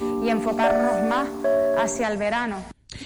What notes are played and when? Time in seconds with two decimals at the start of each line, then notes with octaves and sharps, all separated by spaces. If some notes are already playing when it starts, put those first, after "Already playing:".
Already playing: A#3 D4 G4
0.59 E5
0.64 D5 F#5
1.44 C#5 E5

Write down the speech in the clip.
y enfocarnos más hacia el verano.